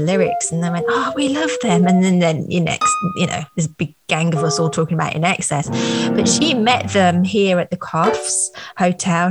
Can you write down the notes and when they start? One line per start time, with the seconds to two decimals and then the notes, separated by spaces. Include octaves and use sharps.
0.12 A4
0.26 F5
0.43 G4
0.66 F#5
0.78 A#4
1.02 E5
1.14 C5
1.34 B4
1.69 G#4
1.83 F5
2.81 D#6
4.35 G#4 F5 D6
5.66 C3 E3 F3 G3 A#3 B3
6.69 G2
8.04 F#4 A4 D5